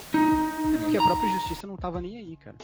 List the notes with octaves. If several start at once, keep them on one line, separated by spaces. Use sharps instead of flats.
D#4
A#5